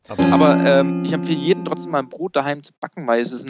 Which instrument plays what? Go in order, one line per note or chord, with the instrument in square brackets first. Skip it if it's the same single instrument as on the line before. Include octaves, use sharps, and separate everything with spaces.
[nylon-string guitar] F3 C4 C#4